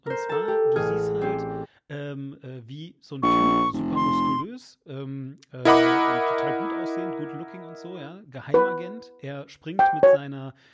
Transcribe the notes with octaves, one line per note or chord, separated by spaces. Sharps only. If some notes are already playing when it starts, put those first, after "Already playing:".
A#4 C5
A4 A5
G4
A1 G#4 F6
C4 C#4 G4
A#1 C#6
F1
C6
E4 A#4 D#5 F#5 B5 D6
B4
G5
C#5